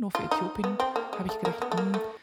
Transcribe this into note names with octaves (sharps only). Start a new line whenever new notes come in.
F4
D#4
B3
C4
A#3
G#3
A3
A#3
B3
A3
A#3
A3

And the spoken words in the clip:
Nur für Äthiopien habe ich gedacht, hm,